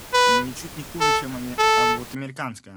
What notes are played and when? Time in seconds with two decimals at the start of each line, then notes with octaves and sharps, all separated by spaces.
0.13 B4
1.01 A4
1.58 A4